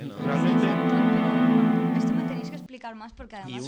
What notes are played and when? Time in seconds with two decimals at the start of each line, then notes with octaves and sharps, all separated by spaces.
0.17 D3 E3 F3 A3 B3 C4